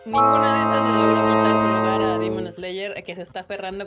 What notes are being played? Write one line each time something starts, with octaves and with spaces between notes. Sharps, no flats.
A2 D#4 C5 D#5 G#5 C#6 E6